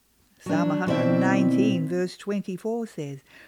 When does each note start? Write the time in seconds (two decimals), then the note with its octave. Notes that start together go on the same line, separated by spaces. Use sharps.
0.46 F#3 D4
0.86 B2 D#3 C4 E4 D5 E5